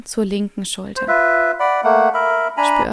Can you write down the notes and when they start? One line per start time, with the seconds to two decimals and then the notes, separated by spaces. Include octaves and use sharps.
0.96 C5
1.08 F4 B4 E5
1.60 D5 F#5 B5
1.84 A3 A#3 F#5
2.14 A#4 E5 B5
2.57 D4 G#5 A#5 B5